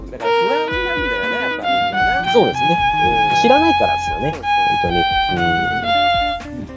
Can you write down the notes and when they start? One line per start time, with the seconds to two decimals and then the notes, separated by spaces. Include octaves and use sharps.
0.23 A#4
0.70 B4
1.64 F5
1.95 F#5
2.26 G5
2.58 G#5
4.45 G#5
4.92 G5
5.39 F#5
5.86 F5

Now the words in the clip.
だから不安なんだよね、やっぱみんなな。そうですね。うん、知らないからですよね、本当に。うん